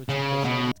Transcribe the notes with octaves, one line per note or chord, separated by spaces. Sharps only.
C#3
B2